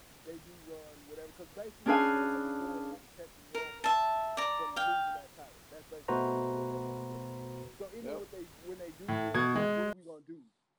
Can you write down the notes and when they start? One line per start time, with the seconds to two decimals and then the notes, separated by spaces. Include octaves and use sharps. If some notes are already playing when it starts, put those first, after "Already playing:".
1.86 C#4 D4 G#4 B4 F5 G#5
3.55 A#4
3.84 E5 A5
4.37 D5 A#5
4.76 F5 G5
6.08 B2 A3 F#4 B4 C5 A#5
9.08 A2
9.34 B2 G#6
9.56 G#3